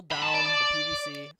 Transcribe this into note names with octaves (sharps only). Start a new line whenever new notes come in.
B5
A5
D5
D5